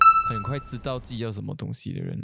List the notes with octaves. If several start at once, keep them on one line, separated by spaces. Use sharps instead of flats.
E6